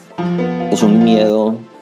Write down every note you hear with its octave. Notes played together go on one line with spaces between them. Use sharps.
F3
B3
F4
F3
F4